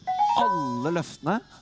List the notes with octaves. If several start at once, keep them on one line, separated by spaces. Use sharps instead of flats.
F#5
G#5
A#5
C#5 B5